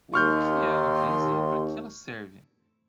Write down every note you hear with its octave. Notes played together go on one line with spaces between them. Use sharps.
D#2 C6 C#6 F6 G6